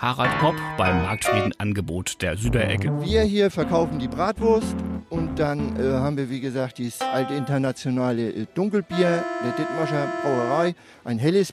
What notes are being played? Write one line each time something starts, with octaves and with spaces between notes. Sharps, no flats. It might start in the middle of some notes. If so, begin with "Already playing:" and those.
A1 D2 C#6 A6
D#3 B5
C2 A#4 F#5 D#6 D#7
C#7
F#4 D5 D#5 F5 D7
G1
G2
D3
D#2
E1 A#3 C4
C#2 G#3
E2 F#3 A3 C4
E1 D2 C4
E2 A3
C4
E4 F4